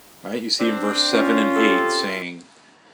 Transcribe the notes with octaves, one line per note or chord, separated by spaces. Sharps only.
C4 D4
C#4 F4
C4 G4 A4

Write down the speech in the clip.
Right? You see in verse 7 and 8 saying,